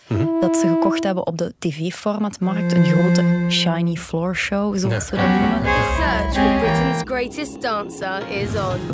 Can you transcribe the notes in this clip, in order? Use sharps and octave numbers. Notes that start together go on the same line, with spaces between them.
E4
F3 C5
F3 F#3 B3 C#4 F#4 G4
G#4 C5 C#5 D#5
F#3 E4
G#3 C4 C#4 G4 G#4
E3 A#3 G5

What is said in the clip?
Mhm. Dat ze gekocht hebben op de tv-formatmarkt. Een grote shiny floor show, zoals we dat noemen. The search for Britain's greatest dancer is on.